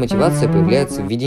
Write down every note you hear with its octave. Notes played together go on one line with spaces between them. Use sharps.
G3
D3
E3
F#3
C#3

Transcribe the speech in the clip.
мотивация появляется в виде